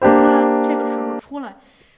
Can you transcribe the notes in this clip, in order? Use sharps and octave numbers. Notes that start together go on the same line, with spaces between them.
A#3 D4 G4 C5